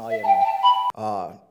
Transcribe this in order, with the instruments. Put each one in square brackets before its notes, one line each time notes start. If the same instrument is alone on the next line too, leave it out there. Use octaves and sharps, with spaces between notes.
[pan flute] E5
A5
G5
G5
A5
B5